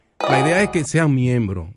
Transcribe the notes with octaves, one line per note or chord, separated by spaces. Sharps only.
F#4 G#4 B4 D5 D#5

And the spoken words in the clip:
la idea es que sean miembros.